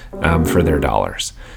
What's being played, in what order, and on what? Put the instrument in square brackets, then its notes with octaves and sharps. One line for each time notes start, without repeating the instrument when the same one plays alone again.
[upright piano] G3
A#3
B2
C#3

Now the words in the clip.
um, for their dollars.